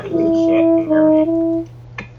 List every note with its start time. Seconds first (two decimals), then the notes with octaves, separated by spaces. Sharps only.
0.13 E4
0.88 D#4
1.25 E4